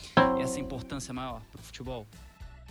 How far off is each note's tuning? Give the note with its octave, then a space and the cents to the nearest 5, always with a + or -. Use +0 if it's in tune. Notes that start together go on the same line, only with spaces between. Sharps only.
F#3 +0 C4 +10 E4 +10